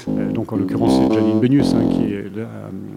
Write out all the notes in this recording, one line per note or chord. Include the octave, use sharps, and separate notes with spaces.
G#1
F#2
A1
C2
A2
F1